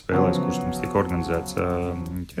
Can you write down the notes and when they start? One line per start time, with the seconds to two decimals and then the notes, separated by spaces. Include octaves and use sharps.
0.11 C#3 F3 F#3 B3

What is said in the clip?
spēlēs, kuras mums tika organizētas